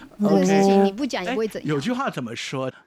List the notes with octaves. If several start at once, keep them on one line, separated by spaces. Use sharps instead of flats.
G#3
G3
F#3
G3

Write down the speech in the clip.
这个事情你不讲也不会怎样。有句话怎么说？